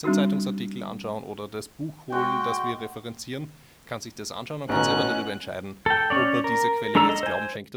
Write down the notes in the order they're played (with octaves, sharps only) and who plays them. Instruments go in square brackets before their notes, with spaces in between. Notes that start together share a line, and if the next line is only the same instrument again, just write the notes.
[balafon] G3 C4 D4 D#4 F#4
[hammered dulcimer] G#3 F#4 [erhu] G5
[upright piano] A1 D#4 A#5 [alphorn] B2 [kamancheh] C#4 F#6
[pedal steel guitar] A4 G5
C#4 C#5 D5
A#4
G#3 D4 A4 A#5 E6
D#5
C5 G#5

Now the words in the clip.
den Zeitungsartikel anschauen oder das Buch holen, das wir referenzieren, kann sich das anschauen und kann selber darüber entscheiden, ob er dieser Quelle jetzt Glauben schenkt